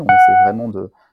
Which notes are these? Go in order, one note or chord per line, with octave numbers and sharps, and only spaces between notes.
F#5